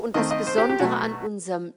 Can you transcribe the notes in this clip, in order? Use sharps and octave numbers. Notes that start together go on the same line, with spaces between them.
D#3 A3 C4 D#5
D#5
C5
G4
G4
B2 F#3 A3 F#4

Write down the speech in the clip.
und das Besondere an unserem